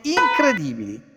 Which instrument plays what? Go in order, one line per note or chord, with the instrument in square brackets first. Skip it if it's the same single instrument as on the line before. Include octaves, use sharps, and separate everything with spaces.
[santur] B4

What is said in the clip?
incredibili.